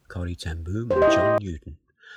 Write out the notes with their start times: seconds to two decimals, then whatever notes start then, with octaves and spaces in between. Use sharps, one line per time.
0.91 C5
0.96 G4
1.02 D#5
1.07 E4